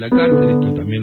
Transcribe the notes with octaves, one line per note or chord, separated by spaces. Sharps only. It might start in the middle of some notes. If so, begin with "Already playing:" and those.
B3
D3